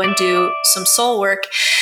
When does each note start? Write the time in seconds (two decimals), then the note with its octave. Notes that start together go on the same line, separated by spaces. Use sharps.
0.04 D5 E5
0.36 D6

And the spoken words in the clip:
and do some soul work